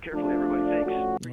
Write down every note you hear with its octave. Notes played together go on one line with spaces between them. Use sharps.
F3 A3 D4
F3 A3 C#4 F#4